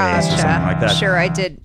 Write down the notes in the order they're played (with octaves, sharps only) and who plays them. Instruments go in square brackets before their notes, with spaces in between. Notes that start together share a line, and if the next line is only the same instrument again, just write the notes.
[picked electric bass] D3 E3 [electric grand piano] G3 C5 B6
[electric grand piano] C2